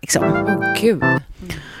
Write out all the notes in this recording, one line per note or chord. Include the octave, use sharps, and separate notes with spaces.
A2 E3 G3 E5
F5
G5
G5
C3 E3 A5